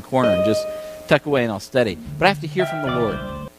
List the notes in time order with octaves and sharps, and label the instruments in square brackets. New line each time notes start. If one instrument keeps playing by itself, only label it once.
[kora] D#5
[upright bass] A#3
D3
[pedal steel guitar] E5 G5 F6
[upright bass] C#2 [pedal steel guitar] E3 D5 D6
[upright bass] A#1 G3 [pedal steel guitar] C5
[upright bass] D2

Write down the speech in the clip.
corner and just tuck away and I'll study. But I have to hear from the Lord.